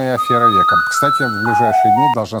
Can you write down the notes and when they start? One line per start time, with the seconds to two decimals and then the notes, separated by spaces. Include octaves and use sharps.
0.17 D#6
0.42 D#6
0.69 F#6
0.94 E6
1.20 F#6
1.46 G#5
1.66 E5
1.71 F#5
1.96 A#5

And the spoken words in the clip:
и афера века. Кстати, в ближайшие дни должна